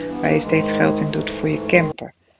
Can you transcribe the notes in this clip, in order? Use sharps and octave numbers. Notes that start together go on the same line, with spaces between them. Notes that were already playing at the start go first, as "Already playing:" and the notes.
Already playing: G2 E3
B3
A#3
G#2 D#3 G#3
G#3
G#2 E3 A3
D#3 G#3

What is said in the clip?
waar je steeds geld in doet voor je camper.